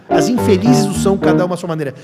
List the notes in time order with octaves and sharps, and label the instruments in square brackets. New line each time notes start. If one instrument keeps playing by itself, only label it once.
[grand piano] G3 D4 F4
G2
D3 G3 D4
D#2
D#3 A#3 D#4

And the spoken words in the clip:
As infelizes o são cada uma à sua maneira.